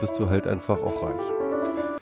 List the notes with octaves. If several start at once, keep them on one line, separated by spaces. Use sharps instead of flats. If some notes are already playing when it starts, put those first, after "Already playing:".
Already playing: C#5
E4
D4
A4
E4
E4
F4
G4
A4
C#4
D4
E4
D4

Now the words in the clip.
bist du halt einfach auch reich.